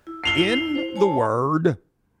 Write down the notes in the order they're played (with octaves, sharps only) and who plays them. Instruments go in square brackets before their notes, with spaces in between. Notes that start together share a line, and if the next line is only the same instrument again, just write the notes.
[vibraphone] E4
[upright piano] C7 F7 G7
[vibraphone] C5
C#5 G#5 A5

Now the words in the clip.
in the Word